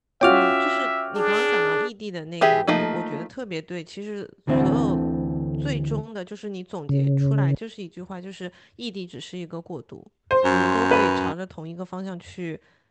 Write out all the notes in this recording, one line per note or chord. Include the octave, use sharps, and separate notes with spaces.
C#4 F4 F#4 E5 G5 D6 F6
D4 G#4
E3 G4 G#4 E5
F3 A3 A#3 D#4
D2 D3 E3 C4
C#3
C5
F#2
B4